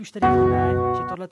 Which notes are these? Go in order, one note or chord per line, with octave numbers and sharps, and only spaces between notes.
C#2 F#2 B2 B3 F#4